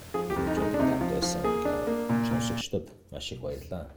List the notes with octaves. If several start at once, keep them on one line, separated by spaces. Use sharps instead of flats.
F3 G#4
G4
F2
D#4
G#3
D#4
D4
C3 D#4
F3
F3
A#3 G#4
D4
A#3
A#2
A#2